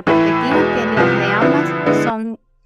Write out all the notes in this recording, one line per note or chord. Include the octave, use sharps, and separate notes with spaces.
A2 E3 A3 E4 B4
E2 B2 G#3 B3
C2 C3 F3 B3 F4
D3 F3 B3 E4
D3 G#3 B3 E4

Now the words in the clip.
perspectiva, que las de ambas son